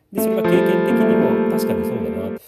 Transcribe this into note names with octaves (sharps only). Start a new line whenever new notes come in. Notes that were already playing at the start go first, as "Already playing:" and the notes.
A3
F3
G3
A#3
A3
G3
A3